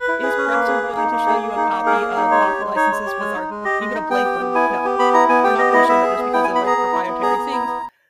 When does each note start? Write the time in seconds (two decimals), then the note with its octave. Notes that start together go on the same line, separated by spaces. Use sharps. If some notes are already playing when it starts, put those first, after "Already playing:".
Already playing: B4
0.08 E4
0.23 G#4
0.38 C#4
0.52 A#3
0.68 G#4
0.83 A#3
0.97 D#4
1.12 A#3
1.27 G#4
1.42 A#3
1.57 D#4
1.71 A#3
1.86 G#4 A#4
2.01 A#3
2.17 D#4
2.31 G#3 C#5
2.47 G4
2.60 G#3
2.76 D#4 C#5
2.91 G#3
3.06 G4
3.20 G#3
3.35 D#4
3.50 G#3
3.64 G4 D#5
3.80 G#3
3.94 D#4
4.10 B3 G5
4.25 G4
4.40 B3
4.55 E4 G#5
4.70 B3
4.85 G4
4.99 B3 B5
5.14 E4 A#5
5.29 B3 G#5
5.44 G4 G5
5.58 B3 D#5
5.73 E4 D#5
5.88 B3 E5
6.03 G#4
6.18 B3
6.33 E4 G5
6.44 G#5
6.49 B3
6.55 B5
6.62 G#4 A#5
6.77 B3
6.92 E4
7.08 B3
7.22 G#4 A#5
7.38 B3
7.52 E4
7.67 B3